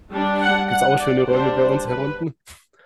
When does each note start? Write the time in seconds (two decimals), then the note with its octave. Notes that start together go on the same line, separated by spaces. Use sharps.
0.11 G3 D4
0.41 F#5
0.70 F#5
1.00 D5
1.28 G3 D4 C5
1.57 C5
1.87 B4